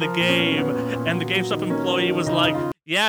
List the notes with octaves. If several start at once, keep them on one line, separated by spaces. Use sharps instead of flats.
F3 A#4
A#2
C#4
B3
C#4
B3
A#2
A#2
F#3
F#3
D#3
A#3 C#4
F#3
D#3
C#3 D#4
C#3
F4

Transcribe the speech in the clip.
the game. And the GameStop employee was like yeah